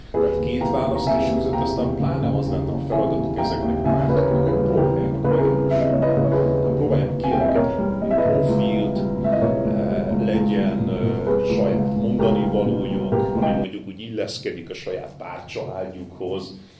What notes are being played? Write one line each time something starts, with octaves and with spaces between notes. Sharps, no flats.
D#2 G#4 B4
D#2
D#2 G5 A#5
D#2
A#5
D#2 E5 G#5
D#2
D#2 G5 A#5
D#2
C#3
C#3
D#2
D#2
E3 E5 G#5
D#2
D#2 G5 A#5
D#2
C#3 E5 G#5
C#3 B4
A#4 C#5
D#2
G#4 B4
G3
C#3 G4 A#4
C#3
C#3 B4
A#4
G#4 B4
G3
D#2 E5
D#5
C#3 C#5
B4 D#5
C#3 B4
C#5
G#4 B4
D#2
D#2
D#2
D#2
G#5
D#2 G5
E5
D#5
B2 A#4 C#5
G3
G3 D#5
E5
B4 D#5
B2
C#2
G3
G3
C#2
E5
D#5
B2 A#4 C#5
C#2
G3
C#2
C#2
G3
B2
B2
G3 G#4 B4
C#2
C#2
C#2
C#2 G4 A#4
G3
B2
G3
B2 G4 A#4
C#2
D#5 G5